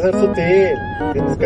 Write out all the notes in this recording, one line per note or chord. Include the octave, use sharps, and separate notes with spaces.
G#3 B3 D#5
G#5
D4 A#4 F#5
D#3 B3 C#4 G#4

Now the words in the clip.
ser sutil, tienes que